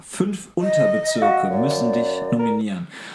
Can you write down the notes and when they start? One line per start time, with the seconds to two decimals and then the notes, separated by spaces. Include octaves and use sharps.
0.61 D#5
1.22 F#4 F5
1.50 F#2 D5
2.39 A#4